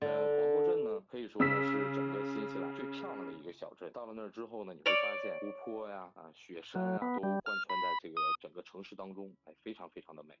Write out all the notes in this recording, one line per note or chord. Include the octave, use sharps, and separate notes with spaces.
D3
C#3 E6 B6
C#5 D5
F#3
B3
G3
F6
B5
D#6